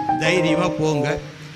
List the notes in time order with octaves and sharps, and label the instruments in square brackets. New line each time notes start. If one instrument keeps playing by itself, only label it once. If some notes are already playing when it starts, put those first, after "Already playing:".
Already playing: [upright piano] G#5
G5
[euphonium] D#3 [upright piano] C5
[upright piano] C5
D5
[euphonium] D3